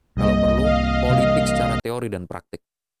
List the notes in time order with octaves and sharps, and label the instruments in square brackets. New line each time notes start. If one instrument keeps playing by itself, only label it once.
[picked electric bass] C2 C3 G3 A#3 [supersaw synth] D#5
[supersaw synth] F5
[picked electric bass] C2 C3 G3 A#3 [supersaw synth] F5